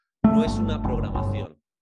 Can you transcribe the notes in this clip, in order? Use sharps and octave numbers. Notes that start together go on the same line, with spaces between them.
A3
G1
F#1
G1